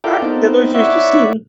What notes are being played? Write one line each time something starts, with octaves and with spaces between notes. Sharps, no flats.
E4 F4 A4 A#4 D5 G5
B3 C4 D#4
E4 C#5 D5 E5 F#5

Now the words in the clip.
Ah, tem dois dígitos sim.